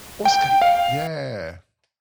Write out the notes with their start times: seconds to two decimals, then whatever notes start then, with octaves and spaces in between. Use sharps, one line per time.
0.25 G5
0.62 F5